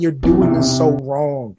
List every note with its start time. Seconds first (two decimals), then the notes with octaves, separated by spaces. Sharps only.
0.23 E2 C4
0.42 C3
0.59 C3